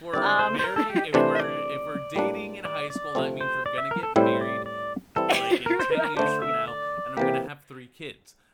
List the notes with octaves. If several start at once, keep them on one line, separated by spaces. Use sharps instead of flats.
D3 G3 C4 E4 D5
C5
C5
A#4
A4
G4
C3 E3 A3 D4 C5
D5
A2 G3 A#3 D4
D5
D5
C3 F3 A3 C4
C5
D5
E5
A#4
A4
A2 G3 C4 E4 C5
D5
D5
E3 G3 C4 E4 A4
G4
A#4
C5
A#4
D3 A3 D4 C5
E5
D5
C3 E3 A#3 G4